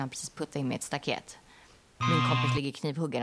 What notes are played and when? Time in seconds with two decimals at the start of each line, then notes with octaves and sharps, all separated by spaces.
2.01 B2 C6 D#6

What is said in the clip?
Han precis puttat in mig i ett staket. Min kompis ligger knivhuggen.